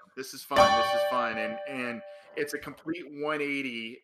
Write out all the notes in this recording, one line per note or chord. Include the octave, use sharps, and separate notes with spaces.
D5 G5 C#6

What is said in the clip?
this is fun. This is fun, and and it's a complete 180.